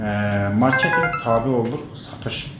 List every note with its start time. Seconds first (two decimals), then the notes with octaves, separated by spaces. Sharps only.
0.73 C5
0.83 G#5
0.93 B4
1.03 F5
1.13 E6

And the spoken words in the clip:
marketinq tabe olur satış